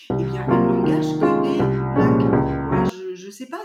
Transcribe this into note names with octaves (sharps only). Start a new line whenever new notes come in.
C2
C3 F#3 A#3 F4
D#3
G#3 C#4 F4
C2
A#2 F3 G#3 C#4
C#2
C#3 F#3 A#3